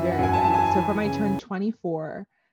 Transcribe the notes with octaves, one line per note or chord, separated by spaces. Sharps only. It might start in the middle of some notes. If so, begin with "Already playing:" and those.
Already playing: F#2 E3 E5
F#5
F#2 G#5
A5
E3 A5
G#5
E3
C#3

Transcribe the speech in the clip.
very aggressive so from I turned 24